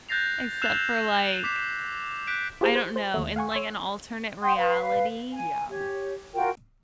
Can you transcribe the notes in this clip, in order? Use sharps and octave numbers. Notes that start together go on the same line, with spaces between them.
F#6 G6 A6 A#6 C7 F7
E6 F#6 G#6 C7 E7 F7
D6 B6 C7 E7
F#6 G6 B6 D7
F4 G4 G#4 C5
C5
C5
D#2 A3
F5 F#5 G#5 C#6
C#5 C6 E6
F#5 G5 C6 D#6
B4 F5
G#5
G4 C#5
F4 F#4 A#4 G5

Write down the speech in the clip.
Except for like, I don't know, in like an alternate reality. Yeah.